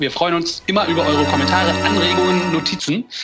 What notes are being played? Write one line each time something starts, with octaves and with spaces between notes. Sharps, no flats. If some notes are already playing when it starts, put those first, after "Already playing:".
F#2 D4 A#5 E6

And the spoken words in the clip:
Wir freuen uns immer über eure Kommentare, Anregungen, Notizen.